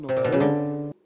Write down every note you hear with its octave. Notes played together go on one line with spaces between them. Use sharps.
C3
A#2
B2
C#3
D3